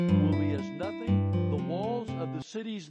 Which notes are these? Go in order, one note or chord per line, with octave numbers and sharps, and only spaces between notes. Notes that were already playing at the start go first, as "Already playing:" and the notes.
Already playing: F3
G2
E4
E4
E4
G2
F3
C3
A3
C3